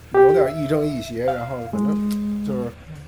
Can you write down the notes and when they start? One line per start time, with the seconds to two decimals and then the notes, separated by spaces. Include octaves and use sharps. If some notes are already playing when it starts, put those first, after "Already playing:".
0.14 G4
0.45 E5
1.28 F5
1.73 G#3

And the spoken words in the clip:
有点亦正亦邪，然后反正就是